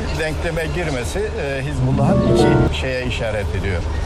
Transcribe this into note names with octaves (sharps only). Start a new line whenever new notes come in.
C3
B2 G#3
F3 F#3 A3 C#5 D5
F4 A#4 D5 E5
C#3 D#4 E4 A4 A#4 F#5
B2 E4